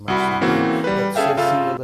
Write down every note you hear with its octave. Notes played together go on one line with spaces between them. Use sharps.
C2 F#4 B5
C#3 E3 A#3 C4 F#4
G3 B4
C#4 G#4 A4 E5 F5 G5
C#3 F4 A4 F5 E6